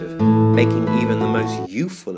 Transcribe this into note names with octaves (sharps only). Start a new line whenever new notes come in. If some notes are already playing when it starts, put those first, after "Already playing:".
Already playing: E3
A2
E3
A2 B4
B4
A3 F#4
F#4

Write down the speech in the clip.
of making even the most youthful